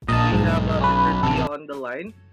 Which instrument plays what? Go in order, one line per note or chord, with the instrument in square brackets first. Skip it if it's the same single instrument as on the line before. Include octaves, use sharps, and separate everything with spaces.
[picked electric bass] A#1 A#2 [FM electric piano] D#5 A5
[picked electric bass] B1 [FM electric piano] G#2
[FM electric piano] C#4 B4
[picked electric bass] A1 C3 [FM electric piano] A4